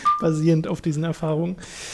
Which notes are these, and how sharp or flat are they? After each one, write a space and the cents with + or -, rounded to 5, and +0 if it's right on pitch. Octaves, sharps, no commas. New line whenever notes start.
D6 +30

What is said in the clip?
basierend auf diesen Erfahrungen.